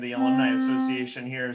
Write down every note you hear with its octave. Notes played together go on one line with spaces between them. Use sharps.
C4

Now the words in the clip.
the Alumni Association here.